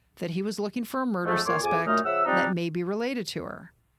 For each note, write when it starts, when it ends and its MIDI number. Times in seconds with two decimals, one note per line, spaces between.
1.25 1.40 41
1.25 1.40 44
1.25 1.40 53
1.25 1.40 57
1.46 1.58 36
1.46 1.58 46
1.46 1.58 65
1.46 1.58 73
1.46 1.58 84
1.46 1.58 86
1.63 1.78 41
1.63 1.78 68
1.63 1.78 80
1.63 1.78 86
1.86 1.99 42
1.86 1.99 46
1.86 1.99 57
1.86 1.99 63
1.86 1.99 87
1.86 1.99 89
2.05 2.21 49
2.05 2.21 53
2.05 2.21 76
2.05 2.21 78
2.05 2.21 88
2.26 2.46 53
2.26 2.46 55
2.26 2.46 60
2.26 2.46 62
2.26 2.46 63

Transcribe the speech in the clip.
that he was looking for a murder suspect that may be related to her.